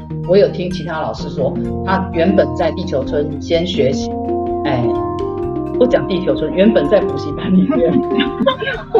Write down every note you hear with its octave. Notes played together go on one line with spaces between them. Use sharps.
D#3
F3
F3
A#3
F4
D#4
C4
A#3
A#3
C4
F4
F4
D#4
F4
G4
F4
D#4
F4
D#4
D#4
F4
G4
F4
F4
G4